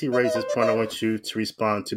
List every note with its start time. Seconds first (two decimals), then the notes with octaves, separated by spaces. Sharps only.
0.12 B4 D#5
0.23 E5
0.30 D#5
0.35 C5
0.48 D5
0.60 C#5 E5
0.66 D#5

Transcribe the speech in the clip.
He raised this point. I want you to respond to.